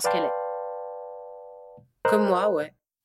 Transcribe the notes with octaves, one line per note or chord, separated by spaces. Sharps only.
B4 D5 F5 G5 A5 C6
A#4 C5 D#5 A#5 F#6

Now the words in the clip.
ce qu'elle est? Comme moi, ouais.